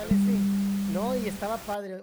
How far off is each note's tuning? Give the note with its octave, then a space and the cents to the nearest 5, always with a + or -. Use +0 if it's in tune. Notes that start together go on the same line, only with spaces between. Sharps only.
G3 +20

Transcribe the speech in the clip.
Ándale, sí. No, y estaba padre.